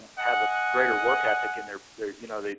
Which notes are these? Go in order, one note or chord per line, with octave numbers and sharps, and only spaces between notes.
D#5 F#5 G#5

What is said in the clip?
them have a greater work ethic, and they're, they're you know, they